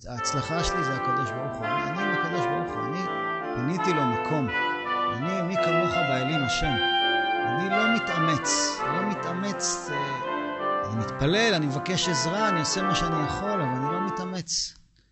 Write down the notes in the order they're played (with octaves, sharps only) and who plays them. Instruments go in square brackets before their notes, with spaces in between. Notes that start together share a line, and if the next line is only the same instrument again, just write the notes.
[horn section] A2 G3 C4 A4
B2 G3 C4 F4 G4
D3 F3 B3
B2 A3 E4
D3 A3 C4 F4
D3 A3 D4 F4 G4
A2 G3 B3 F4
D3 G3 C4 G4
A2 E3 A3 D4
D3 A3 D4 F4
D3 F3 B3 E4 A4
B2 B3 F4
G2 D3 F3 B3 B4
B2 B3 F4 D5
F3 A3 D4 E5
E3 B3 F4 E5
F3 B3 D4 F4 F5
C3 E3 B3 F5
F3 C4 F4 G5
A2 G3 D4 F4
C3 G3 D4 F4
C3 G3 C4 F4 F5
B2 A3 C4 E4 D5
D3 G3 D4 B4
C3 G3 B3 F4 A4
C3 G3 C4
F3 C4 F4
G2 E3 A3 B4
G2 D3 F3 A3 D4 C5
G2 D3 G3 C4 D5
C3 G3 C4
E3 G3 B3
G2 F3 B3 F4
E3 A3 C4 B4
D3 A3 C4 E4 A4
E3 A3 D4 F4 G4
F3 B3 D4 F4
B2 A3 E4 A4
D3 A3 D4 F4 A4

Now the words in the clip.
ההצלחה שלי זה הקדוש ברוך הוא. אני, אני עם הקדוש ברוך הוא. אני פיניתי לו מקום. אני, מי כמוך באלים השם. אני לא מתאמץ, לא מתאמץ, אה, אני מתפלל, אני מבקש עזרה, אני עושה מה שאני יכול, אבל אני לא מתאמץ.